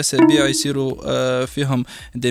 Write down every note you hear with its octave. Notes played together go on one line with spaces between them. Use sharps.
D#4 E4